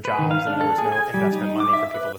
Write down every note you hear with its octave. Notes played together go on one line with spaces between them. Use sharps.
B4
D#3
F5
D4
A4
G#4
G#5
G3
D#4
D6
E5
B4